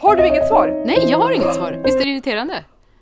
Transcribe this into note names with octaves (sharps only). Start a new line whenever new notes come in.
C4 E5
D#5
C#5
D#5
D#4 C#5
E3 C5
C4 C#5
C4 C5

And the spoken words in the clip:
Har du inget svar? Nej, jag har inget svar. Visst är det irriterande?